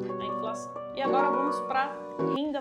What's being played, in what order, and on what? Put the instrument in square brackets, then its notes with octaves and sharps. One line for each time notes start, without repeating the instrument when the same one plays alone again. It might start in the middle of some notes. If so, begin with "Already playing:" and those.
Already playing: [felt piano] B2 G3 B3 F#4
[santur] C#5
D5
C#5
D5
[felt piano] F#3 A#3 D4 F#4 [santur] C#5
[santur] A#4
B4
D5
[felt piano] E3 A#3 C#4 F#4 [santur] C#5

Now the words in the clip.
à inflação. E agora vamos para renda